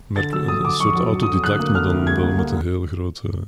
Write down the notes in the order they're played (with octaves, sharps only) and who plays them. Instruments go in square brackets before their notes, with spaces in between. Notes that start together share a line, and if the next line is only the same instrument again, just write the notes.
[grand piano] D3 A6
F#3 E6
F#3 D#6
F#3 D6
F2 C#6
F#3
F#3
F#3 D#6
D3 F#6
A#3
D3 F6
D2
G3 G#6
A#3
A#3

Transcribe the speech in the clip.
een soort autodidact, maar dan wel met een heel grote